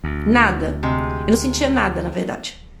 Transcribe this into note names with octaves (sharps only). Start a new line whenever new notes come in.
D2
C3 G#3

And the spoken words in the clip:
Nada. Eu não sentia nada, na verdade.